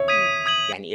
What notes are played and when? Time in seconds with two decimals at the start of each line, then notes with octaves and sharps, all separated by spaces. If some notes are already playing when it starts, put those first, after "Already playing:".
Already playing: C#5 E5
0.08 D#6 G#6 B6 D#7
0.46 D#6 G#6 D#7 F#7